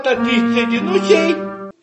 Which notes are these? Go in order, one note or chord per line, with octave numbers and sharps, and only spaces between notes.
A#3
G3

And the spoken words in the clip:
estar triste, você diz, não sei.